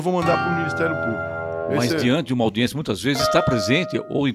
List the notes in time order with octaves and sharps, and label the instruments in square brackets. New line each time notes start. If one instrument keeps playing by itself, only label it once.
[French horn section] E2 [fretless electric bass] G2 C#3 E3 [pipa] F#4 G4 [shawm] F5
[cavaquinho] D#5 F5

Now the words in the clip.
vou mandar para o Ministério Público. Mas é... diante de uma audiência, muitas vezes está presente, ou em